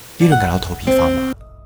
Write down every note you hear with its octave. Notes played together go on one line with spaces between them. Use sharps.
D3
F#5
C4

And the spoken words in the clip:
令人感到头皮发麻，